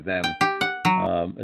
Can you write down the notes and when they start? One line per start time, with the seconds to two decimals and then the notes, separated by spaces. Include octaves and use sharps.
0.24 G5
0.41 G4
0.61 F#5
0.85 F#3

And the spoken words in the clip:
them, um,